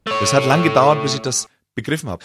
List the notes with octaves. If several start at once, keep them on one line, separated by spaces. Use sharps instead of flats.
A3 C#5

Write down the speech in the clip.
Das hat lang gedauert, bis ich das begriffen habe.